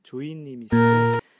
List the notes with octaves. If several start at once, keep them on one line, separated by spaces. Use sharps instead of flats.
A#2 A#4